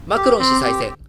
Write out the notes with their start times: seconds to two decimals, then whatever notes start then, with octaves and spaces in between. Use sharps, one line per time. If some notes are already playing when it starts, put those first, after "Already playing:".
0.17 G4
0.39 C4
0.62 G4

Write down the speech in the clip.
マクロン氏再選、